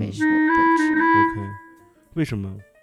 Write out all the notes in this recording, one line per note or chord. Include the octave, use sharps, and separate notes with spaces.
D#4
E4
D#4
D#4
E4